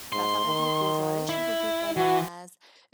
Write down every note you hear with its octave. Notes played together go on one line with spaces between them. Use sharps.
G#2 C6
D#3
E4
E3 F#4